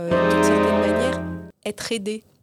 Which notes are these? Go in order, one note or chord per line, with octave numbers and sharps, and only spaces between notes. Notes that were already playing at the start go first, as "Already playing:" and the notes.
F2 C3 F3 G#3 D#4 C5 D5 E5